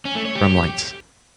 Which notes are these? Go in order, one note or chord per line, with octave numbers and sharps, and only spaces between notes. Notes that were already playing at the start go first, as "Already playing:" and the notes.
C#4
A3
C#5
G4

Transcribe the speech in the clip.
from light.